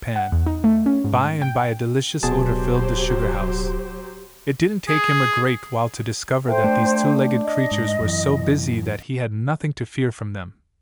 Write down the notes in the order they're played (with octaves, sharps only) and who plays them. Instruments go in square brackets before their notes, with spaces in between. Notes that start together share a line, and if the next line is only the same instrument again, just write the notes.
[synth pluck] F#5
E2
D#4
A3
C#4
G#2
G5
[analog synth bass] D1 [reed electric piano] B2 G#4 A5 [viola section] F#3 G4 C5
[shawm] G#4
[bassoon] A3 [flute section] C5 G5
[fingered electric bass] A3 [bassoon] D4
[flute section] D#5
[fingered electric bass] G#2
F#2 E3